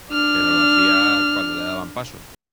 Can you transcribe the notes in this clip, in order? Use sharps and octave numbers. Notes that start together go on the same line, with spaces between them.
D4 F6